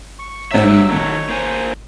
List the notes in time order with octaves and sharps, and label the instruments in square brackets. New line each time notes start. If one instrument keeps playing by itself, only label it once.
[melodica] C#6
[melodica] F#3 E6 [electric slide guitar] A#3 D4 E5
[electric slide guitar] D#3 F#3 A3 [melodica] C#5 C#6
[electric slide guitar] A#3 C5 G#5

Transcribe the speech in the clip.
Ähm,